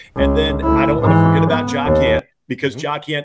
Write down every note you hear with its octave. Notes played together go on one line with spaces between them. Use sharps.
C#2
D2 E4
G#2 E3
B3
D#2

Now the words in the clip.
And then I don't want to forget about Jaquez Yant because mm-hmm.